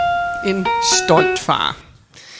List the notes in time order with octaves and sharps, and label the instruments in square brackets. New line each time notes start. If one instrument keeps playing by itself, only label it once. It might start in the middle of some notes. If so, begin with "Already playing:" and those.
Already playing: [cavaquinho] F5
A#4
F#4
F#4